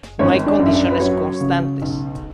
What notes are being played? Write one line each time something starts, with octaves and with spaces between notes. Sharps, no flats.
G#1 C#4 C#5
D4 D5
F#2
E5
D4 D5
B4
F#3 C#4 C#5
C#3
B1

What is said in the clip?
no hay condiciones constantes.